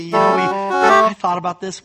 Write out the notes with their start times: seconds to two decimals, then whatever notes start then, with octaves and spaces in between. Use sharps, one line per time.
0.13 G3 A3 A4
0.31 C#4 F#4
0.51 G3
0.70 C#4 F#4
0.82 A4
0.88 A3 G4